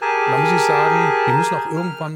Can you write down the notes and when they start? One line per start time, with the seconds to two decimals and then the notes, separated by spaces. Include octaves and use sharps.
0.02 G4 G#4 A#4 G#5 A5
1.77 F6